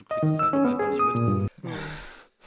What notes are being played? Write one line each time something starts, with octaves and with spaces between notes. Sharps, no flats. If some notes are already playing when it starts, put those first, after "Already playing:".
D#5
D#3
E6
C#4
B3
G#4
D#6
A#2
G2